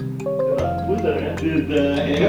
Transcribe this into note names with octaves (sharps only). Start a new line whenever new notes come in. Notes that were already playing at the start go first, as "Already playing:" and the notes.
Already playing: C3 D#3 G3
C#5
C5
C#5
F5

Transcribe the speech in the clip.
Filho da puta, né? Eu